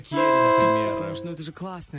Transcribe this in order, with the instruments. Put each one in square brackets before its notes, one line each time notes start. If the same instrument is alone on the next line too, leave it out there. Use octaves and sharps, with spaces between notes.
[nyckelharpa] E4 C5